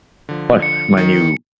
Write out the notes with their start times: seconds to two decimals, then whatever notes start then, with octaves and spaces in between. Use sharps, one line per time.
0.29 D3 F3
0.62 C#7
0.97 D#3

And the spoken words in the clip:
Plus, my new